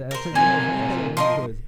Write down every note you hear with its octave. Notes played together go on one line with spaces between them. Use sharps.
A#4 C5
C3 D#4 G#5
F3 A#4 D#5 C6